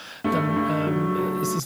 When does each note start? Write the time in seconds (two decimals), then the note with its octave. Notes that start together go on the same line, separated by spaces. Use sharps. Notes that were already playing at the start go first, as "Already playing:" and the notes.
0.24 G2 A3
0.56 G2
0.87 F#3
1.18 F#3